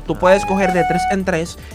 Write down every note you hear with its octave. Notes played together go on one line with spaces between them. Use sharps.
A5
G#5
F#5
F#5